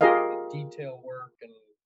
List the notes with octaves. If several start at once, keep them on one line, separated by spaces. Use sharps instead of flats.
F4 G4 G#4 A#4 D#5 F5